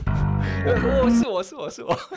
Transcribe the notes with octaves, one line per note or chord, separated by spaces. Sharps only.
G1
F#2
B1
A#3